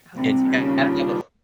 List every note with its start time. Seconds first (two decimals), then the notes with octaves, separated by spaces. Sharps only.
0.16 C3 D#3 G3 A#3 D4 F4
0.57 C#3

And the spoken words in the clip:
Oh, and right. you have to have a